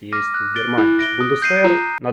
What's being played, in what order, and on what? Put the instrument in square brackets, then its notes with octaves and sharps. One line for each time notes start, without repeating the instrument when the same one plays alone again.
[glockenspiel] D6 F6 A#6 D#7
F#6
A6 D7 G7
[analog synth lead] E4 [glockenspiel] F#6
[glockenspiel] A#6 D7 G7
D#6
G6 C7 D#7
[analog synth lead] F4 [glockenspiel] A#5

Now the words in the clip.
есть у Германии. Бундесвер на